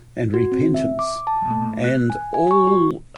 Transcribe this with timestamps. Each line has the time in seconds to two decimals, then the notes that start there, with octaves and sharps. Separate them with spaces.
0.34 F#4
0.52 C4
0.74 E5
0.99 D6
1.27 A5
1.51 A3
1.84 F#6
2.10 G#5
2.34 G#5
2.51 C#6
2.67 F#4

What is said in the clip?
and repentance. Mm-hmm. And all